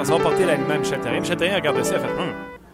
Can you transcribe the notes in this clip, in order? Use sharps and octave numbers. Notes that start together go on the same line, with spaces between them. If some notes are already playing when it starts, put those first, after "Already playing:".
Already playing: C#3 G3 D4
G4
A4
G4
E3 G3 C#4
A2 E3 A3 D4
G4
E3 G3 C#4 A4
D5
C#5
B4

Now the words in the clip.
On s'est reporté l'alignement à Michel Terrien. Michel Terrien a regardé ça et a fait hum,